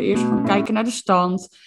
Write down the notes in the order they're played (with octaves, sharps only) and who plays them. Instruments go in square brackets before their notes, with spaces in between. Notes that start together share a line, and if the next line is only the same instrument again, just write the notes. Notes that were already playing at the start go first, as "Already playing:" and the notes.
Already playing: [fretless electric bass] B3
[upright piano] B2 [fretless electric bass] A3
[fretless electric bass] C#4
[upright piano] A2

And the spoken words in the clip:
Eerst gewoon kijken naar de stand